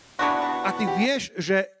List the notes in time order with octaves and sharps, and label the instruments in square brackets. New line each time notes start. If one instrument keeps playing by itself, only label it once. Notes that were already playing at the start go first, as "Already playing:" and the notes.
[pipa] E3 B3 D4 F#4 [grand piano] B5
[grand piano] B5
A5
F#5
G4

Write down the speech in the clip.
a ty vieš, že